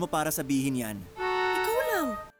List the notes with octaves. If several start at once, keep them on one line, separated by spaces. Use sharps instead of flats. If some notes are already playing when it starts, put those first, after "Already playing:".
F#4 A4 A#5
D#5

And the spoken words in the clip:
mo para sabihin yan? Ikaw lang.